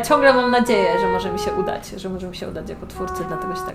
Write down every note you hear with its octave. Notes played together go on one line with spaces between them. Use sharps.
B4
A#4
G#4
F#4
F#4